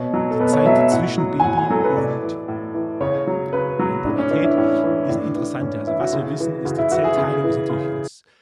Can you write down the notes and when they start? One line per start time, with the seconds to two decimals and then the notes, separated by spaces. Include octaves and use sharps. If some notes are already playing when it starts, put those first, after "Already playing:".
Already playing: B2 C#5
0.14 F#3
0.31 A4
0.40 B2 B4
0.53 C#5
0.66 F#3 E5
0.79 E5
0.92 A2 F#5
1.18 F#3
1.40 G#5
1.44 A2 F#5
1.57 G#5
1.70 F#3 A4
1.84 B4
1.96 A2 D5
2.23 E3
2.48 A2
2.74 E3
3.01 C#3 C#5
3.27 F#3
3.53 C#3 B4
3.79 F#3
4.05 A2 D4
4.18 C#4
4.31 E3 D4
4.44 E4
4.57 A2 C#4
4.83 E3
5.09 A2 D4
5.35 E3
5.61 A2 C#4
5.87 E3 E4
6.00 F#4
6.13 C#3
6.40 E3
6.65 C#3 F#4
6.78 E4
6.91 E3 F#4
7.04 G#4
7.17 C#3
7.44 E3
7.69 C#3